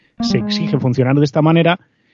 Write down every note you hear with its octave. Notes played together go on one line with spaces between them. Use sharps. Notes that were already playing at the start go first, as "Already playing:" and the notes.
A#3
G3
G#3